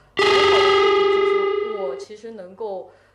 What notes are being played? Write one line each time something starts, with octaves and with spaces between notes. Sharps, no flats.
G4 G#4